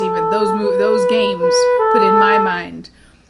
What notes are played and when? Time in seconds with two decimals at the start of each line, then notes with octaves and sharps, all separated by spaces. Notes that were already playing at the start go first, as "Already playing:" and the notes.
Already playing: A4
0.64 B4
1.40 B4
1.79 A4